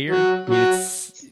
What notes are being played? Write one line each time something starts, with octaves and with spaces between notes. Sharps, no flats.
F#3
F#3